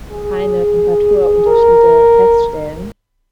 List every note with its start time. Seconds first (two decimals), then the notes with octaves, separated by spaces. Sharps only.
0.11 G#4
1.46 A#4